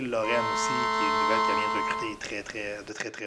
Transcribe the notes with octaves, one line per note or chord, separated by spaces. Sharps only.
A3 A#5 C6